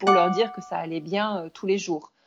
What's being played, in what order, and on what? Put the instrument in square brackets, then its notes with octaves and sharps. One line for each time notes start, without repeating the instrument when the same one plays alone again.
[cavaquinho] F#5 D6